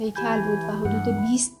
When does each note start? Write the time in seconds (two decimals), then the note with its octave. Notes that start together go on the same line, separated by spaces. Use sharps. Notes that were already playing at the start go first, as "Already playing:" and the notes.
0.16 E3 G4 G#5 B5 G6
0.85 G2 F#5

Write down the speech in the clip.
هیکل بود و حدود 20